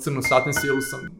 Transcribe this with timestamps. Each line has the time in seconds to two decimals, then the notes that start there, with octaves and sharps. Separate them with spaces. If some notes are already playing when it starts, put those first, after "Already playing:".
0.24 C7
0.56 F#6